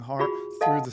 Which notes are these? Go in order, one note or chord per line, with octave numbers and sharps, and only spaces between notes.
F4 F#4 G#4 B5
A4 D#5 F5 F#5 A5